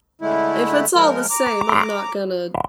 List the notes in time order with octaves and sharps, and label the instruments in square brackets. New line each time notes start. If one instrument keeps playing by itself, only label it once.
[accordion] D3 G#3 A3 E4
F3 G#3 A#4
A#5 D6